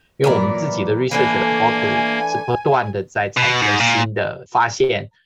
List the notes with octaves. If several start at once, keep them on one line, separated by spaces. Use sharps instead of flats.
A#2 E3 F#3 A#4 D5
E3 A3 A#3 D4 G#5
B2
G#2
A#2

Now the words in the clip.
因为我们自己的 research laboratory 是不断的在产生新的发现，